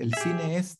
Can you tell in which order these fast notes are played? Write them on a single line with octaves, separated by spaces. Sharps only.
E5 G#4 G4